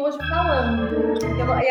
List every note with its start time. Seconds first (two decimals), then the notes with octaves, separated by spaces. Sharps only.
0.20 D#2 G5 E6 G#6
0.77 A4 C5 D5 G#5
0.90 A3 A#3 D4 D#4 A4 A#4
1.22 D#2 B2 E4 D#5 C6